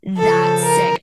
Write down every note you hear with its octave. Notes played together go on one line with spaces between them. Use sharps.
C#3 F3 A4
A#4